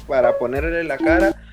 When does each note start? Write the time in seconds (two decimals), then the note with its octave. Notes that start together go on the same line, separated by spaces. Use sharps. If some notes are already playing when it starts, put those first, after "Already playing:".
0.24 C#5
1.00 E4 G5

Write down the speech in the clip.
para ponerle la cara